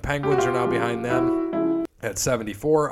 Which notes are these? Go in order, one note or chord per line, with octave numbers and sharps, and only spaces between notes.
D#2 G4
F#4
F4 G4
C#3 F3
D#2 E4 F#4
C#3 F3 E4